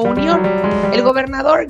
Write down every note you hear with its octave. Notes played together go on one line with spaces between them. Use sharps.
G3
G3
F#3
G3
G#3
G3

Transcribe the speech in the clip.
unión. El gobernador